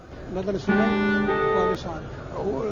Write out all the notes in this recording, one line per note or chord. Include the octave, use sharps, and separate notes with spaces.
G#3 D4 G4
G4 A4 D#5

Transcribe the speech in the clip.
بدل سمي وأبي صالح.